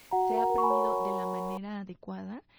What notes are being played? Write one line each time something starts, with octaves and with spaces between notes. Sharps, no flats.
F#4 F#5 A#5
A#4
F#5 A#5
A#4
C#6
G#5 B5
C#5